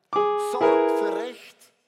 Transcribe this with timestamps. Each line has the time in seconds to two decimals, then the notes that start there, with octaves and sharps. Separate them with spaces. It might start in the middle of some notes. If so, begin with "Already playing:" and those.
0.13 G#4 D6
0.61 E4 G#4 A#4 B4